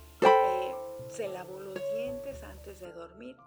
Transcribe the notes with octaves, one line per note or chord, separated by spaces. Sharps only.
A4 C5 G5 B5
C#5